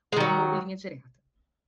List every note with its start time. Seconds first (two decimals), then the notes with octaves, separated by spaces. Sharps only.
0.12 G#3
0.16 D#3
0.20 F#3